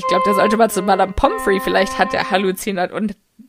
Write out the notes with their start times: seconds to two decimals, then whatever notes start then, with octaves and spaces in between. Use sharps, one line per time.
0.03 C5
0.69 G#3
1.24 C4